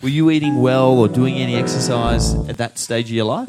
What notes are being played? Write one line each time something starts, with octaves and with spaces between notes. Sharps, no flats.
E3 F#3 D4
G#2 B2 A#4 C5
A1 D2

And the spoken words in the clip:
Were you eating well or doing any exercise at that stage of your life?